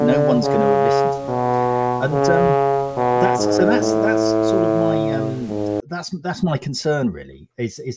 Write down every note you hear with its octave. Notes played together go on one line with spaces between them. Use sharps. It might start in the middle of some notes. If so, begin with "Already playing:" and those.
Already playing: D3
C#3
B2
C#3
B2
G#2
A2
G#2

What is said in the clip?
No one's going to have listened to them. And um, that's so that's that's sort of my um that's that's my concern really is is